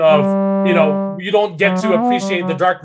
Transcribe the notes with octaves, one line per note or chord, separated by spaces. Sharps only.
G3
F#3
A3
A3
B3
G3
F#3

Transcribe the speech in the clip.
of, you know, you don't get to appreciate the Dark